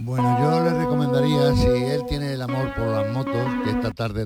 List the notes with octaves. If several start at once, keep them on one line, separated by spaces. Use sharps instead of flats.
B3
C#4
C#4
B3
B3